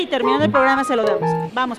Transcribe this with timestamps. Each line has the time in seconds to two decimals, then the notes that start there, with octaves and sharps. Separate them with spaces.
0.22 G#4 A4 A#5 C6 D6
0.39 A2 G#3
0.54 B5 C6 D#6 F6 G#6
0.77 D#6
1.03 G#4 A4 C#5 D#5
1.21 E3 A#4 G#5 A5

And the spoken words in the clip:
y terminando el programa se lo damos. Vamos,